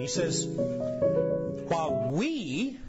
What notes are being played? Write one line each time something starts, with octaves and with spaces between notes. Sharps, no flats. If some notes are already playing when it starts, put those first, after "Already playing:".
Already playing: B4
C#3 E3 G3
B2 G3 C#5
D#5
C#3 E3 G3 C#5
B4
C#5
C#3 G3
C#3 G3 E5